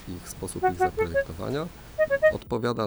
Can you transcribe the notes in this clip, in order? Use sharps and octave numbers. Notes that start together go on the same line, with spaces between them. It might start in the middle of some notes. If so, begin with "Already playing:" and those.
F#4
F#4
A4
C#5
D#5
C#5
D#5